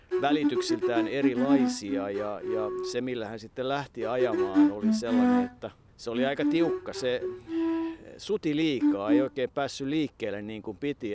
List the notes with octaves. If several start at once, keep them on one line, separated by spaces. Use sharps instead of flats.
F#4
D4
D4
F#4
E4
F#4
E4
C#4
B3
C#4
B3
C#4
G4
F#4
G4
F#4
E4
F#4
D4
A3
B3
B3
D4
E4
F#4
G4
F#4
E4
D4
D4